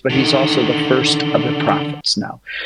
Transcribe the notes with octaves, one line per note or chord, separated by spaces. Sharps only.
D3 D#3